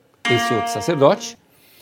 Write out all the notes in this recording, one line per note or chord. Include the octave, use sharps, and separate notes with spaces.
A#3